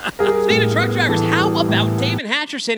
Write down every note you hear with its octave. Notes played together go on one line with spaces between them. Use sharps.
G3 G#4 A#4
A2
B3
E3 A4 B4
G3
A2
B3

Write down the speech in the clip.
Speaking of truck drivers, how about Damon Hatcherson?